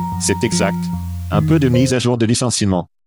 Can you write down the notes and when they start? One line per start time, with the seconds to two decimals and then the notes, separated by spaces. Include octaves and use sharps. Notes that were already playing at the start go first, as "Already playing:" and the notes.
Already playing: F#2 F3 A#5
0.12 F#2
0.52 F3
0.93 F2
1.33 D#3
1.74 C5